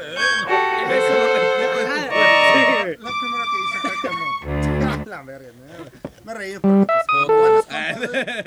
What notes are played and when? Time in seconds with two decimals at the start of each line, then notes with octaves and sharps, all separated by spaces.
0.16 C#6 G6 G#6
0.47 F#4 G4 A4
0.86 A4 C5 F#5
2.11 D5 D#5 A#5 C#6 E6
3.10 D6
4.11 C#6
4.47 D2
6.64 G3
6.89 E5
7.09 D#6
7.29 A4